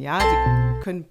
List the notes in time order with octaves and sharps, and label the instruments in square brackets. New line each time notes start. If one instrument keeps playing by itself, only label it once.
[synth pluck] B1 A4 [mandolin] C4 A5 C6
[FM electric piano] B2